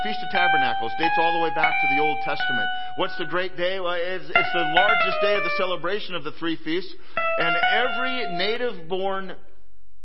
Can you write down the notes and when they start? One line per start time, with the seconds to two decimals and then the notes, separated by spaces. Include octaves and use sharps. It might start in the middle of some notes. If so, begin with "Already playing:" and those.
Already playing: F#5
0.35 G5
1.03 G#5
1.64 F#5
1.72 G5
2.40 F#5
4.36 F5
4.44 F#5
4.77 F#5
4.89 F5
5.00 E5
5.12 D#5
5.35 D5
7.17 E5
7.40 F5
7.63 F#5
7.85 F5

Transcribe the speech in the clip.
Feast of Tabernacles dates all the way back to the Old Testament. What's the great day? Well, it's, it's the largest day of the celebration of the three feasts, and every native born